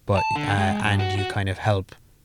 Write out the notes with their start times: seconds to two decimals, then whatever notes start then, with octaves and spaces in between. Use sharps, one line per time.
0.18 A5
0.36 D3
0.57 G#3
0.84 G2
0.99 F#4
1.18 F#4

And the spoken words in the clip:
but uh, and you kind of help